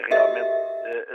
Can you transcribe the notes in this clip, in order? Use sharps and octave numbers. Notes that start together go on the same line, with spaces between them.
F#4 G4 A4 A#4 D#5 E5